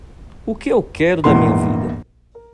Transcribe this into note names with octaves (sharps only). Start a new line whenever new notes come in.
A#1 E2 G#2 E3 A#3 C6